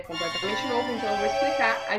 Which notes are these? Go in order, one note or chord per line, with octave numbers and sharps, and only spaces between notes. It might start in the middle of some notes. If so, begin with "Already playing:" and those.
C6 C#6 F6 A6 A#6 C7
C4 D4 B5 A6
C#5 E5 G5 G#5 G6